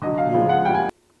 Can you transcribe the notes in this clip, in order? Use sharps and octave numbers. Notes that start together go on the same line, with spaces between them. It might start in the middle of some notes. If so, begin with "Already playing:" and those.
D3 F#3 D#5
F5
C#3 F3 G#3
F#5
A#2 G3 G5
G#5